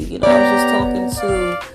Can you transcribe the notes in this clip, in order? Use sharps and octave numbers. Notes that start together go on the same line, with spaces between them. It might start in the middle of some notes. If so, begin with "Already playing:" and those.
B3 G4 C#5 D5 A#5
D5 F5